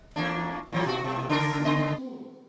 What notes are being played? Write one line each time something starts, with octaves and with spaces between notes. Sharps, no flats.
E2 A#3 D4
A#2 E3 F#3
B2 F#4
B2
C#3 D4 A#4
C#3 D#5